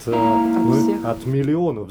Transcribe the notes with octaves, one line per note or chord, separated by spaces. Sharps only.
G#2 A#3 E4 F5 A#5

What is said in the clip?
э, От ну, всех. от миллионов